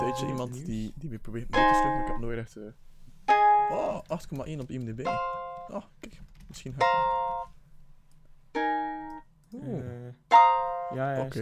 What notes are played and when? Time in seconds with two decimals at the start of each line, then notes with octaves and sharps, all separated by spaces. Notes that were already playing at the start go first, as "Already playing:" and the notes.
Already playing: C5 G#5 C6
1.53 D#4 C5 G#5 C6
3.28 G#4 D#5 G#5
5.05 C5 F5 C6
6.81 C5 F5 A#5
8.55 D#4 A#4 G#5
10.31 C5 F5 A#5 D#6